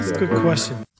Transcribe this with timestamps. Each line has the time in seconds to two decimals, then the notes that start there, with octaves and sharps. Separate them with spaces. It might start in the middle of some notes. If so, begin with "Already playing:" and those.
Already playing: G2
0.31 A2